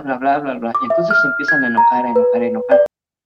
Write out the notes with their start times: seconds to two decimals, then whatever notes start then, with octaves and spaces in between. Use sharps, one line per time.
0.75 D6
0.90 E5
1.11 F6
1.48 G#6
1.77 A#5
2.16 B4
2.71 D5